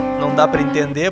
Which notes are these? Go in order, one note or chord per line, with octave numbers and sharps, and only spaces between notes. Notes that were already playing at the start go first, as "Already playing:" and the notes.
Already playing: C4 D4
C#4